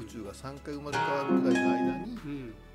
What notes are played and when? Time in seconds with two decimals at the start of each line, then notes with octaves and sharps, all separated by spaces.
0.92 D#3 F#3 G#4
1.29 G3 C4 F4
1.51 D#5 G#5